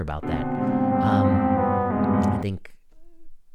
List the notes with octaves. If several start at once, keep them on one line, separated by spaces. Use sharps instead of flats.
B2 D3 C4
G#2 C3 C4
G2 B2 C4
F2 G#2 C4
G2 B2 B3
G#2 C3 G#3
G2 B2
F2 G#2